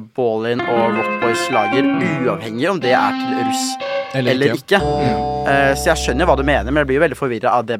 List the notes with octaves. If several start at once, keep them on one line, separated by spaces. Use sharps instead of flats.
F4
G#3
C5
F4
C5
G5
C#4
E3
C4 G5
C5 C#5
C2 D3